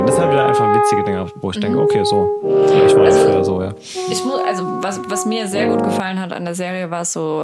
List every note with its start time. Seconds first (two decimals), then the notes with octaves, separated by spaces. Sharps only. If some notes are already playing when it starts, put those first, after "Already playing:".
Already playing: F#2 D3 G3 C4
0.09 G#4
1.64 G#4
2.41 F2 C3 D#3 G3 A#3 G4
3.97 F#4
5.53 G#2 D#3 F#3 A#3